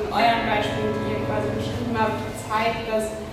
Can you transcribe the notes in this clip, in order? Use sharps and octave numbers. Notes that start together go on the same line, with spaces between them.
G2 A#2 D3 B3 C#4 E4 F5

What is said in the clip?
euren Beispielen, die ihr quasi beschrieben habt, gezeigt, dass